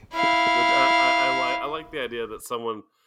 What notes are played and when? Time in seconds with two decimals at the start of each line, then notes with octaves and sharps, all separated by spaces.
0.15 E4 F5